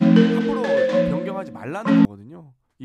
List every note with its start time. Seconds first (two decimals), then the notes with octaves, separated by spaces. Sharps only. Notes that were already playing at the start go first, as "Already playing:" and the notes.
Already playing: F3 A3 C4 D#4
0.16 A#4
0.41 A#4
0.64 C#5
0.77 C5
0.89 F3 A#3 D#4 C#5
1.85 F3 A3 C#4